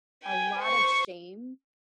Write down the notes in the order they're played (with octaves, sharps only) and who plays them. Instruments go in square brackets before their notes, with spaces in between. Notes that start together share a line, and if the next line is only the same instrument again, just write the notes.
[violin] G5 G#5
C5 C#6